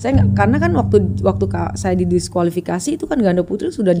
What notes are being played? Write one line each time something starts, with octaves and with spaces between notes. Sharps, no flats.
E1 G2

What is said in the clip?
Saya nggak karena kan waktu waktu saya didiskualifikasi itu kan ganda putri sudah Iya.